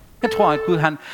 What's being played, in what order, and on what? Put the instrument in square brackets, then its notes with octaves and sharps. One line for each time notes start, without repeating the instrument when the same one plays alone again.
[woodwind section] A4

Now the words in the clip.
Jeg tror, at Gud han